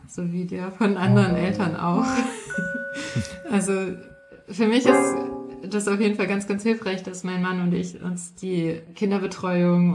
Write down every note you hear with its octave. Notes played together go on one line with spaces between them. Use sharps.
B2
C#2
G#2
C4
C#5 F#6
B3 C#4 G4 G#4 C5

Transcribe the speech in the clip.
so wie der von anderen Eltern auch. also für mich ist das auf jeden Fall ganz, ganz hilfreich, dass mein Mann und ich uns die Kinderbetreuung